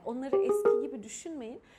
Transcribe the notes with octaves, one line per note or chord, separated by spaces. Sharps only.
G4
G#4
G#4 A#4